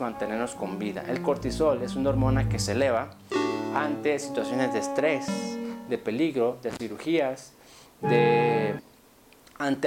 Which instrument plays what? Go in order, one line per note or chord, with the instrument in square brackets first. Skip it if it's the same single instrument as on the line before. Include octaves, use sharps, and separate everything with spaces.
[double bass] C#4
F#3
F3
A#1
G3
A1
G2
[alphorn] A2 [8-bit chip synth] D4 F#4 G4
[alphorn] C#4
[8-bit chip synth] G3 [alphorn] A#3
[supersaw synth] D3 G3 [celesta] A4 [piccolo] G#5